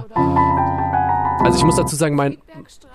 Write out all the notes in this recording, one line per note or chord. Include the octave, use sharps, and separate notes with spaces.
F2 C#3 F3 A5 B5
A5 B5
A#5
G5 A5
G5 A5
F#5 G#5
G#5 A#5
A5 B5
C2 A#2 F3 A5 B5
A5 B5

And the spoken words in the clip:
gehen oder ob wir auf die Also ich muss dazu sagen, mein,